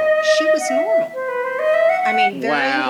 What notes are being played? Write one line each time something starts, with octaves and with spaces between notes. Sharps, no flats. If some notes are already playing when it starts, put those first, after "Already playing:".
Already playing: D#5
F#5
E5
E5
C5
B4
C5
D#5
E5
F#5
F#5